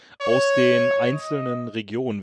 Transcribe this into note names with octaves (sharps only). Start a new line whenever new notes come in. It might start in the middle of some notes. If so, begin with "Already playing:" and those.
C#5
D#5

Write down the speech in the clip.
aus den einzelnen Regionen.